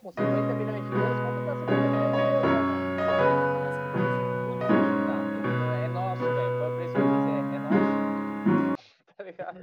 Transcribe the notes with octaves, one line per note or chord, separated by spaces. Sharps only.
B2 G#3 C#4 D#5
B2 G#3 B3
B2 G#3 C#4 C#5
D#5
C#5
D#5
F#2 F#3 C#4 C#5
D#5
C#5
C#3 B3 B4
B2 F#3 B3
D#5
G#2 G#3 C#4 C#5
B2 B3
B2 B3
C#3 G#3 C#4
G#2 G#3 C#4
G#2 F#3 C#4